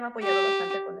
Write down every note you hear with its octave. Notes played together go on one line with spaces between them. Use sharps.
G4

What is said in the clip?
me ha apoyado bastante con